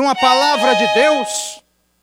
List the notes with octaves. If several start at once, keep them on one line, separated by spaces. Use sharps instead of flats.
F#5 A#5
D#5 G#5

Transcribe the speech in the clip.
uma palavra de Deus,